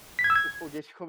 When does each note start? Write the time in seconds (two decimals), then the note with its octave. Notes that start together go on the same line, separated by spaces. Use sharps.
0.19 B6
0.24 G#6
0.30 E6
0.36 G#6